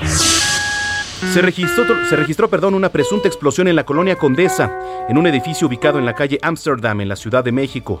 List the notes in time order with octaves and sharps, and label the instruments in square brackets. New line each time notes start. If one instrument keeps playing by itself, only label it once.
[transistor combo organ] D#2
E4
G#5
F#3
F4
[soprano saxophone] B4
[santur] C5
F#4
F4